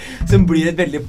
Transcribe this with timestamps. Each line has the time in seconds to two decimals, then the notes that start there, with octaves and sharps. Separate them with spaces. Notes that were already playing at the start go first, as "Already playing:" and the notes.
0.21 E3
0.29 A2
0.38 F3